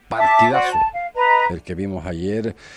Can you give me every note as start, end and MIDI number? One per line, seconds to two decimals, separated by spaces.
0.17 0.47 76
0.17 0.47 81
0.17 0.47 86
0.52 0.67 66
0.52 0.67 72
0.52 0.67 74
0.71 0.88 81
0.93 1.06 77
1.14 1.44 71
1.14 1.44 75
1.14 1.44 82